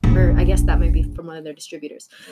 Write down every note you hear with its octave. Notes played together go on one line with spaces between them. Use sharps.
D#1 A#1